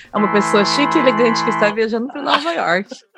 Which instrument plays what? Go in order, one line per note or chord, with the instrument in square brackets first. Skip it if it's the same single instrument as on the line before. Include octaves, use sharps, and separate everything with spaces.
[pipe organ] E3 A3 E4 B5 C6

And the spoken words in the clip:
É uma pessoa chique e elegante que está viajando para Nova York.